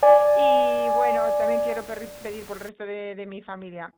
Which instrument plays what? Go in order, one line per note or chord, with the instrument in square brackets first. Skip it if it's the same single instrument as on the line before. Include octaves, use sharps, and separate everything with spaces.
[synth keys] D5 G#5